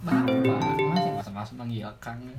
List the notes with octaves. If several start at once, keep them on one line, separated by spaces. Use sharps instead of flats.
B2 C4
A2
C5
B2
D3 G4
E3 A5
D3
G4
F5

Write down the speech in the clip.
Bapak. Masa masa masuk manggil Kang.